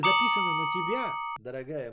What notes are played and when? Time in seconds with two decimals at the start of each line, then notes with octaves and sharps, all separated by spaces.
0.03 A#5 D6 D#6 C#7 F#7